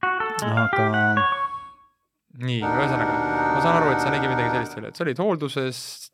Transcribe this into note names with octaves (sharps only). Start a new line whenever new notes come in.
F#4
A4
G#3
F5
G4
F#5
C#5
C#6
D#2 B2 D4 D#4 A#4 F#5